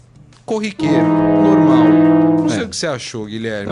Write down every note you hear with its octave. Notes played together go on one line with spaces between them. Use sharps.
G#2 E3 D#4